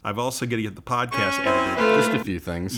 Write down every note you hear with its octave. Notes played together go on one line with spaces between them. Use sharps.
C#4 C#6
C4 E4 C5
A3 F4 B4